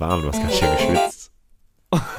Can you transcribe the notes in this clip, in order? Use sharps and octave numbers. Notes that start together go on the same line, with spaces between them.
C#5
A3
F#3 G3 B4
C4 D4 A4 A#4 G5 A#5
C#3 A3 C4 C5
E4 F4 G4 A4 D#5 F5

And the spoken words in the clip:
warm, du hast ganz schön geschwitzt.